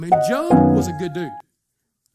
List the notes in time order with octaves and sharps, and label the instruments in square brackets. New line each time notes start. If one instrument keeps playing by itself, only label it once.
[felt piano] D#5 F#5
F#2 D#3 F#3 B3 F5 G#5